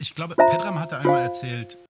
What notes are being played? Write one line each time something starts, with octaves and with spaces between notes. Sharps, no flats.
F4 C5 E5 A#5
F4 C5 F5